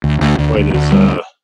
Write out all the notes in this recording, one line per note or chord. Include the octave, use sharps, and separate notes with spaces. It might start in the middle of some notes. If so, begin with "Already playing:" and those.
D2
D2
D2
D2
D2
G3